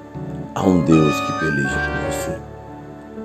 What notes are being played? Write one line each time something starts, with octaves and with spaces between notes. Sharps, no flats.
D#2 C#3 F#3
D#5 C6
G#2 D5 F#5 D#6
G6
D3 D4 F4 G4 A#4
C#5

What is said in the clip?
Há um Deus que peleja por você.